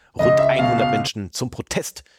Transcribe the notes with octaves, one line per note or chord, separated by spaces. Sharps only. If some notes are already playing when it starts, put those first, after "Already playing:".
C#2 D#5
E5
B2 F5
F5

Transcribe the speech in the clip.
Rund 100 Menschen zum Protest